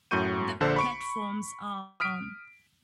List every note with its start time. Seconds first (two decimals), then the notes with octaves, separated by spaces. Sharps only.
0.11 F#2 A2 F#4 C#6 G6 D#7
0.60 A#1 D3 A4 C5
0.76 B5 C#6 D7
2.00 D#6 F6 B6 D7